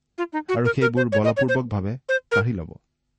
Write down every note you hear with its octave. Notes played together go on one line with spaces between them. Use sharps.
F4
D#4
F#4
A#4
A#4
C5
C#5
D#5
C#5
C5
C5
A#4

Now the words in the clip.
আৰু সেইবোৰ বলপূৰ্বকভাৱে কাঢ়ি ল'ব।